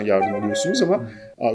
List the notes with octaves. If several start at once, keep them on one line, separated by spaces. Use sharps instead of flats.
G5
E5
C5
F#4
C#5